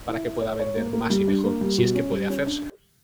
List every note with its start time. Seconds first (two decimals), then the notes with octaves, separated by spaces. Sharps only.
0.08 E4
0.25 E4
0.41 C#5
0.60 C#5
0.76 A#3
0.93 A#3
1.10 G3
1.27 D4
1.44 A#3
1.61 G3
1.78 B2
1.95 C#4
2.12 G3
2.30 C#4
2.46 D4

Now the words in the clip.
para que pueda vender más y mejor, si es que puede hacerse.